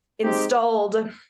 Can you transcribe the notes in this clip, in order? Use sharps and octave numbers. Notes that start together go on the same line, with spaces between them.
G#3 C4 D#4 G4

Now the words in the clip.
installed